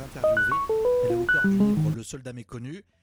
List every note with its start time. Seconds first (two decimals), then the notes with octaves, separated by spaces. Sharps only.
0.24 D#5
0.37 F#6
0.52 C#6
0.69 A4
0.85 B4
1.10 F4
1.29 F#6
1.44 G3
1.60 G#3
1.77 D#3